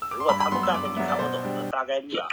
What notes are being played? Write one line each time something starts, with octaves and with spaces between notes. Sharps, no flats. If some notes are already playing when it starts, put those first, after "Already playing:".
E6
D6
C6
G2 B5
B5
F#3 B3 C6
E6
G2 D6
D6
F#3 B3 E5
D5
B2 C5
G3 D4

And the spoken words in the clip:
如果他们干的你看不懂，那大概率啊，